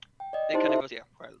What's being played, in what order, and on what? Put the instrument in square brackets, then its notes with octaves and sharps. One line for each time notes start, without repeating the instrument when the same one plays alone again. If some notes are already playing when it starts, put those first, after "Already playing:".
[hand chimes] G5
D5 D#5
D#4 E4 G4 C5 A5 C6
D#4 A4 E5